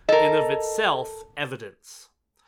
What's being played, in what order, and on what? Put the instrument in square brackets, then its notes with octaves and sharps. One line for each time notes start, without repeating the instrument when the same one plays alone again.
[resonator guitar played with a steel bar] A4 A#4 [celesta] D#5